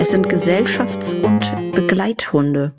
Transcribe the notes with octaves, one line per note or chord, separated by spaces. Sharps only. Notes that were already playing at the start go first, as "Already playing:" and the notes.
Already playing: G#4
G2
G3
G3
G2
G2
G3
F3
G#2
G#2
F3
F3